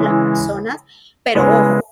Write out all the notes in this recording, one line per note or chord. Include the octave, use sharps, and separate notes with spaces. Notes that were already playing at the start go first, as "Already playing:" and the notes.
Already playing: C#3 E3 G#3 E4
C#3 G#3 B3 E4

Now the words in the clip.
las personas, pero ojo,